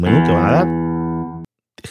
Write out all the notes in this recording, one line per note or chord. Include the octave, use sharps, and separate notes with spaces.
E2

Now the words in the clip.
menú te van a dar. Es